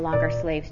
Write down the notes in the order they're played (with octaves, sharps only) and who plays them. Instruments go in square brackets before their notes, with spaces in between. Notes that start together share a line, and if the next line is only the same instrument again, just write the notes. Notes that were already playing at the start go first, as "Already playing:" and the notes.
[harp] A#2 D5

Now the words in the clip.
longer slaves